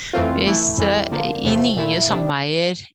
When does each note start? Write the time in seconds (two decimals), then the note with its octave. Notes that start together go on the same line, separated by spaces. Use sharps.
0.14 F2 E3 A3 C4 F4
0.46 E3 A3 E4
0.79 F2 E3 G3
1.11 D3 F3 A#3
1.44 E2 C3 F3 A3
1.77 A#2 A3 E4
2.09 C3 G3 D4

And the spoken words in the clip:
Hvis eh, i nye sameier